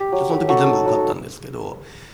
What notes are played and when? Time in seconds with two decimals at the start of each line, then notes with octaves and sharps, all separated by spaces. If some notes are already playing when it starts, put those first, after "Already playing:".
Already playing: G4
0.12 F#3
0.30 A3
0.48 D#4 F#4 A4
0.67 D#4
0.86 F#3